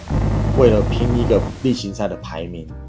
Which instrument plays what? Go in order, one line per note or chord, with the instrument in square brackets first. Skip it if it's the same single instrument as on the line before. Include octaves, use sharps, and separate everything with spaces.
[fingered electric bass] G#1 D2